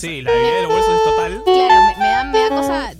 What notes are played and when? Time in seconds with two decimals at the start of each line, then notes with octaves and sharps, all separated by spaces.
0.28 A#4
0.69 A4
1.47 F#4
1.69 A5
2.01 G5
2.34 A4
2.50 C#4